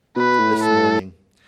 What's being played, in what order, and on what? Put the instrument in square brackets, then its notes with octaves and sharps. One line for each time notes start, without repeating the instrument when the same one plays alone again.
[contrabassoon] B2 [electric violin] B4
[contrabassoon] A2
[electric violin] A4